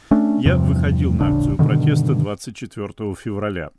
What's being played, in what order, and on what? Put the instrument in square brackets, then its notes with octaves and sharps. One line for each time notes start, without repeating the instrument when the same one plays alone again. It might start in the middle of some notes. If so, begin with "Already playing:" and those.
[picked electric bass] A3 C#4 D4
E2 G2 C3 F3
D#1 A1 C#3 D4
G2 B2 D3 D#3